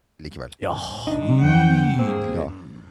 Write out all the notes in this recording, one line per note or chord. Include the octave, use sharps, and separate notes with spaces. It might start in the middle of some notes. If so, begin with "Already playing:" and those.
D4 D#4
F2 F#5 G5
A#3 C4 G#4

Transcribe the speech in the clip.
likevel. Ja, Ja.